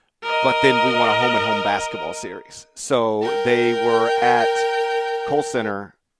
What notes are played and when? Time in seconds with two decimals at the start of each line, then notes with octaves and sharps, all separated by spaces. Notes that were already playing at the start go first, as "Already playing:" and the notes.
0.23 A#4 D#5
3.21 A#4 G5